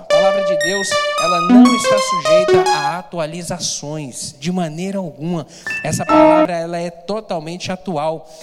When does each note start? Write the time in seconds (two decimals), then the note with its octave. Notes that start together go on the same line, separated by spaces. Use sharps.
0.10 D5
0.61 A#6
0.91 D5
1.18 D#6
1.49 B3
1.65 C#6
1.84 C5
1.97 C6
2.25 D#5
2.48 F#4
2.66 G#5
5.67 A6 E7
6.09 D#4 E5 A5 E6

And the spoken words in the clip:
A palavra de Deus, ela não está sujeita a atualizações, de maneira alguma. Essa palavra, ela é totalmente atual.